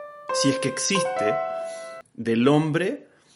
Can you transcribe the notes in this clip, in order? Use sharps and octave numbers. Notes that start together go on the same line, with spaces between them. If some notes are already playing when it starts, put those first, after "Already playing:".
Already playing: D5
C5
C5
F#5
E5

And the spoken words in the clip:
si es que existe, del hombre